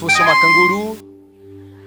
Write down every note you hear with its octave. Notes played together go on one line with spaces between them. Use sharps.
G5
D#5
G#5
C6